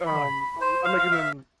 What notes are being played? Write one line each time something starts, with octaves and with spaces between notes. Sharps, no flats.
B5
C5
F5
F5
E5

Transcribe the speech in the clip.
Um, I'm, I'm making them.